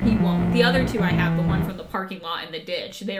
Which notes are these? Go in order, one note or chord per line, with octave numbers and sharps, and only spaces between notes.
B1 A2 G3
F3
B1 A2
B1 A2
F3
B1 A2 E3
F1 D#2 C#3